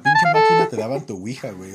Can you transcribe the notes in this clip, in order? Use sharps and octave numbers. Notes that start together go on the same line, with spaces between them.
G#5
A5
F5
A4